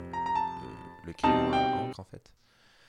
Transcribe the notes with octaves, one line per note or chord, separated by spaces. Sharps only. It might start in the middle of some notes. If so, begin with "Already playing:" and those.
Already playing: F2 C3
A#5
A#5
A5
B2 G3 C4 D#4 A5
G5